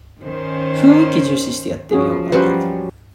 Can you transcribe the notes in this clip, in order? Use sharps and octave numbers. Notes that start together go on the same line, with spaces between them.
D#3 C#4 C5
F3 C#4 F#4 G#4
F#3 G3 C#4 B4 C5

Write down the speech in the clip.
雰囲気重視してやってみようかなと。